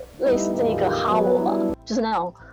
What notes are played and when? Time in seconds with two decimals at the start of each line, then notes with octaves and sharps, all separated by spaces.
0.22 G3 A3 B3 D#4 E4
0.53 E2 A2 D#3 G#3 F4 G4
1.08 F#3 B3 B4
1.37 G3 B3 D4 E4